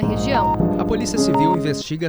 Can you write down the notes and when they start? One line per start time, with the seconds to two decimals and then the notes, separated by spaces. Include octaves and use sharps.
0.02 A#1 G#2 F3 G#3 D#4
0.59 G2 F3 G#3
1.16 C#3 G#3 C#4 G#4